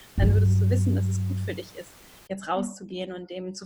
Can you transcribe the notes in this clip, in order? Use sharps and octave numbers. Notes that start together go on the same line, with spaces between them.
G2 F#3